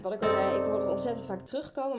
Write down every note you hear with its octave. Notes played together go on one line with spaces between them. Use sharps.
F#2 C3 C4 D#4 A4 D5